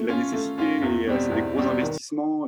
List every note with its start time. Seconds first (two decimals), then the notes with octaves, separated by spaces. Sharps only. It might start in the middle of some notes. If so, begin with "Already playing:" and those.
Already playing: A3
0.08 C#4 F4
0.32 A3
0.58 C#4 F4
0.82 E2
1.07 B2 G3 C4
1.32 E2
1.57 B2 G3 C4
1.81 D#3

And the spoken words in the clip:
de la nécessité et c'est des gros investissements.